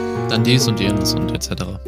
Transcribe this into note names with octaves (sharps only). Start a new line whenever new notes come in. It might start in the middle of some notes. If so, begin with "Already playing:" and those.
Already playing: A#3 F#4
A#2
A#2
A#3
D#4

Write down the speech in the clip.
Dann dies und jenes und etc.